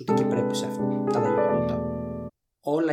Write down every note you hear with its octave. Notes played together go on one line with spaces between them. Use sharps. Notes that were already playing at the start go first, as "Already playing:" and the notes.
C3 G#3 D4 A4
A4
B4
C3 G#3 D4
G#4
A4
B4
D5
E2 B2 A3 D5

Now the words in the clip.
ούτε και πρέπει σε αυτά τα γεγονότα. Όλα